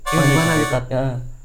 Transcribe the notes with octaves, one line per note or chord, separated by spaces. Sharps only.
C#5 D5 F#5